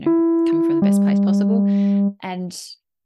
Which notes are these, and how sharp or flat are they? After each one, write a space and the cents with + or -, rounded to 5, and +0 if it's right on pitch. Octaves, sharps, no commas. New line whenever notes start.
E4 +15
G3 +35